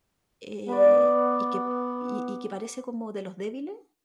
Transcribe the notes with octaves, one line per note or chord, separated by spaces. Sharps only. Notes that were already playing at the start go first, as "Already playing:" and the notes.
B3 D5 B5